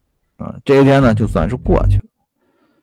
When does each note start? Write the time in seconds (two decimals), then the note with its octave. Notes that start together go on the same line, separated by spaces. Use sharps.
1.02 G#2 D#3
1.24 F#1 E2
1.41 B1 E2
1.65 F#1 G2
1.81 G1 C#4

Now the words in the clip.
啊。这一天呢，就算是过去了。